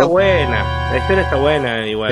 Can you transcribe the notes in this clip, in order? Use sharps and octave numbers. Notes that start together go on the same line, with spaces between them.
D#2 B2 F4 C#5 F#5 G5 B5